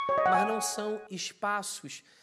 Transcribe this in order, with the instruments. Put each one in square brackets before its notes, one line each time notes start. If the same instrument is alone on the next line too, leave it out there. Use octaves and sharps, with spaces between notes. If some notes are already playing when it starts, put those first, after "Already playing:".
Already playing: [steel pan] C#6
C#5
D#5
F#5
G#5